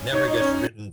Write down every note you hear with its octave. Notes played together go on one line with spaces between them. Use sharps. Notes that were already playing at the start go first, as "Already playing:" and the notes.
Already playing: C#4
D#4 C#5
D#4 D#5
C#5
C#4